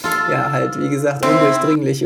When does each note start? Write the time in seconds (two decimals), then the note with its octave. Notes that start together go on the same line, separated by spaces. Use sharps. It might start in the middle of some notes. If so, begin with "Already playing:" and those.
0.04 F4 A4 F5
1.23 C4 E4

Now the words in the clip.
äh, ja, halt, wie gesagt, undurchdringlich.